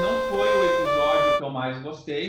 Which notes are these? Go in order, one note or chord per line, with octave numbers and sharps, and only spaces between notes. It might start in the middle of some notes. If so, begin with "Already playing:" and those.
Already playing: C5
C5
D5